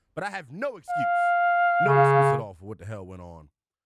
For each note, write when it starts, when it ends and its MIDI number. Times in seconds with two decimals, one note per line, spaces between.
0.90 2.23 77
1.86 2.36 49